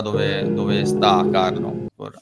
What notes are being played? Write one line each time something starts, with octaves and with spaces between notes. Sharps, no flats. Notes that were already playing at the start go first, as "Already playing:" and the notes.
D3 A#4
F3 G#3
D3 G#4
F#4
F3 G#3 F#4
F#4
C3 G#4
F3 A3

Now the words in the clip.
dove, dove sta Carlo. Ancora.